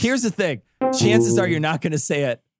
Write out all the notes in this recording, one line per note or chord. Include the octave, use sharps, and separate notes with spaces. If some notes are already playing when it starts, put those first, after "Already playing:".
C4
A#2